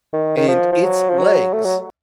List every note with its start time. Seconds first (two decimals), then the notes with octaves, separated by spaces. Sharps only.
0.13 D#3
0.37 D#3
0.48 F3
0.73 F3
0.84 F#3
1.09 F3
1.18 F#3
1.53 A3
1.65 F#3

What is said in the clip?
and its legs